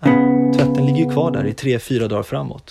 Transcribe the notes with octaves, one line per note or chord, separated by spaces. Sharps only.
C#3 B3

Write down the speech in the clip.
Nej, tvätten ligger ju kvar där i tre, fyra dagar framåt.